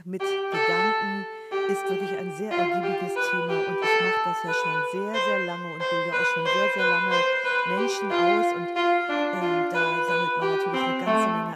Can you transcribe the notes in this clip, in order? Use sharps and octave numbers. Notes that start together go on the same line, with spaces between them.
G4
A4
G4
G4
F4
G4
B4
G4
A4
B4
C5
C5
B4
C5
B4
C5
B4
G4
F4
F4
D4
F4
B4
B4
G4
C4
A3